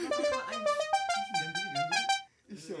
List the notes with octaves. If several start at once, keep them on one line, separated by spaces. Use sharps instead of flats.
D5
D5
C5
D#5
D5
D#5
G5
F5
G5
G5
G5
F5
G#5
G5
G5